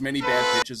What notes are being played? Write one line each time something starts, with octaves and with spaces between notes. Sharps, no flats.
A3 C4 F4 A4 B4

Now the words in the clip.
many bad pitches